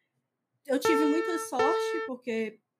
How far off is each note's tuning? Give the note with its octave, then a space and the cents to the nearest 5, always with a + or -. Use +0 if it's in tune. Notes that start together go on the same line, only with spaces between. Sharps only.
A4 +20
A4 +15